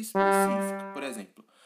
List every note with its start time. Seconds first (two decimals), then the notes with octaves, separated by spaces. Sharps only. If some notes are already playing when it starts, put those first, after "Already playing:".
0.15 G3